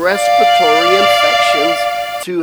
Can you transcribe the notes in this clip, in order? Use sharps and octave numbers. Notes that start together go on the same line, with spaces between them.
D5 F5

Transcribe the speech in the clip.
respiratory infections to